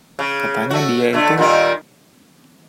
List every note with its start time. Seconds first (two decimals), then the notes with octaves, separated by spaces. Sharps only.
0.19 C#3
0.70 A3 F#4
1.13 D3 A3
1.38 A#2 D#3 G3